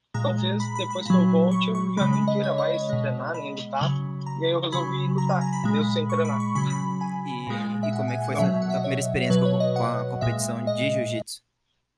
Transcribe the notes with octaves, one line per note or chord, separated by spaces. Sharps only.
A#2 G#3 A#5
B5
B5
B5
A#2 F#3 B5
C#6
C#6
C#3 G#3 B5
B5
D#5
C#5
D#5
C#5
B2 G#3 D#5
B5
C#3 F#3
A#5
C#3 F#3 B5
A#5
G#5
A#5
B5
A#2 G#3
C#6
B5
C#6
C#3 F#3 B5
B5
G#5
A#2 G#3
E5
F#5
G#5
F#5
B2 F#3 E5
F#5
E5
D#5
C#5
B2 F#3 B4
C#5
D#5
F#5
A#2 G#3 E5
D#5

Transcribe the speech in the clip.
talvez depois que eu volte eu já nem queira mais treinar, nem lutar. E aí eu resolvi lutar, mesmo sem treinar. E, e como é que foi a tua primeira experiência com a, com a competição de jiu-jitsu?